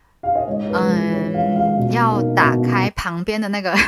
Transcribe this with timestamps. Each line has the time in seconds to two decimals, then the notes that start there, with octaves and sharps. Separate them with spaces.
0.23 F5
0.35 D#5
0.47 G#2 C#5
0.70 B4
0.80 F3 G#3
0.91 B4
1.12 G#2 C#5
1.34 F5
1.45 F3 G#3
1.56 F5
1.78 B2
2.09 A#3 D#4
2.42 B2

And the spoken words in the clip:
嗯，要打开旁边的那个，